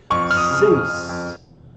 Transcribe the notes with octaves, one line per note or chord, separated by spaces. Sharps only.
F2 C#6
F2 F6
D#6
C#3
F2
F2
F2